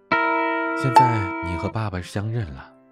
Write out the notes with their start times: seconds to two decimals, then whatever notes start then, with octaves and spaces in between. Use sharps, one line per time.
0.12 E4 A#4
0.96 A5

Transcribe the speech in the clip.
现在你和爸爸相认了，